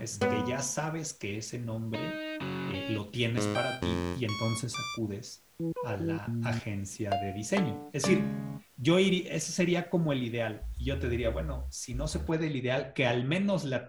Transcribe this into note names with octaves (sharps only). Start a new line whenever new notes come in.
B3
D#4
C#3 F#3
C#4
G#2
G5
F2
C#6
D6
E3
B4
E3
A#2
F5
D3
D#2 C#3 G#3 D5
A1
C2
E2
C2
G#1
D2